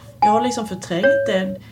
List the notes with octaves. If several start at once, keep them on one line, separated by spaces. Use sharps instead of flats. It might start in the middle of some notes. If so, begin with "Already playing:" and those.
G#5
C#5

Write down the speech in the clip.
Jag har liksom förträngt det.